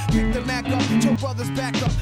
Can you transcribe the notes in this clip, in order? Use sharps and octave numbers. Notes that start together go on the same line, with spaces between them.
A2 A3
B3 C4 D4
C#3
C4 C#4 C5 F5
A3 A#3 C#4 F#4 G4